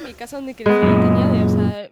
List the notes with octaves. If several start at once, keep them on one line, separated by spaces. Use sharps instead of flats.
G#3 B3
F#2 A#2